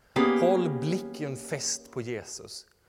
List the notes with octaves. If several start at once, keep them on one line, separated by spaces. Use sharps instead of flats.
A#3 B3 C#4 G4 G#4